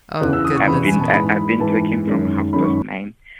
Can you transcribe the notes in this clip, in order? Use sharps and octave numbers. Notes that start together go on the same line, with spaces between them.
E2 C#3 E3 F#6
E6
D#6
C#6
E2 C#3 E3 B5
G#5
A5
G#2 E3 G#3 B5
G#2 E3 G#3 A5
F#2 D#3 G#3
F#2 D#3 G#3 B5
C#6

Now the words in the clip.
Oh, goodness I've been me. I, I've been talking from half past nine